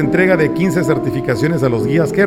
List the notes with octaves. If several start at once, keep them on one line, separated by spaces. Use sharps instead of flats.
D#3 G3 C4 D#4
E4
E4
D#4
E4
D#4 F4
E4 F#4
C3 E3 G#3 F#4 G#4
G4 A4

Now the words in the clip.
entrega de 15 certificaciones a los guías que